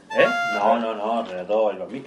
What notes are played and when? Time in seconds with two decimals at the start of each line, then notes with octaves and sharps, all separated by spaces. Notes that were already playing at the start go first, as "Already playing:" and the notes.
0.10 A5
0.18 C#5
0.25 F5